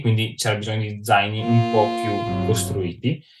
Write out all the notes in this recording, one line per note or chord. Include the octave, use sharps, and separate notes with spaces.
A#3 F4
G1 C3 F#3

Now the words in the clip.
quindi c'era bisogno di zaini un po' più costruiti.